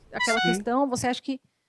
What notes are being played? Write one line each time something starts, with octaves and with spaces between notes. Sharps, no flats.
B5
F5
F#5